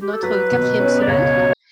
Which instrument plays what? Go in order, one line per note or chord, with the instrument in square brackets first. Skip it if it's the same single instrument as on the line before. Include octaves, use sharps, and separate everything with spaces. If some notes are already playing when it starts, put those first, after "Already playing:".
[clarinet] G4
A4
[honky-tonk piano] F#3 [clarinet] B4
[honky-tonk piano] B2
C#4
[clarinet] D5
[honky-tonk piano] C#2 [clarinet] C#5
[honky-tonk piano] F#3